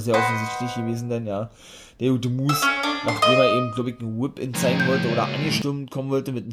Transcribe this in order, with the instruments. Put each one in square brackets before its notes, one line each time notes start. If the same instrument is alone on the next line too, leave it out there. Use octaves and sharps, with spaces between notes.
[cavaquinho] B4 C5 D#5 F#5
[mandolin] E6
C#4
D4
C6
D#5
[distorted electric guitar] C#2 [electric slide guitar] A2 D#3 F3 [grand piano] G5 A#5 C6
[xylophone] G6
[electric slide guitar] G#3 A#3 E5 [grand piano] F#4 C#5 D5
[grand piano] D#2 A2 D#3 [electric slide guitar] G3 A3